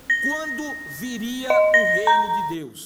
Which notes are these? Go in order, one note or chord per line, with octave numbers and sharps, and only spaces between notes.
A#6
D#5
A#6
A#5